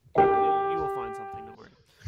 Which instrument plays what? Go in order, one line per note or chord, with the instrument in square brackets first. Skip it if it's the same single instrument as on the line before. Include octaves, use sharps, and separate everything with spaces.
[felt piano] G4